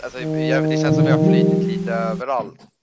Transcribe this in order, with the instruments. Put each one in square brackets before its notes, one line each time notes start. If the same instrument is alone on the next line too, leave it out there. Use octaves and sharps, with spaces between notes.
[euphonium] D#3
[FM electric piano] B2 D3 E3
F3 G3 G4